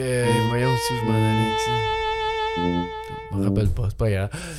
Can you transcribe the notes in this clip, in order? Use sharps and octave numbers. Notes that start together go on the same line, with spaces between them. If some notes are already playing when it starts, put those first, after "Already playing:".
A2 A#4
A#4
A2 A4
F2
G2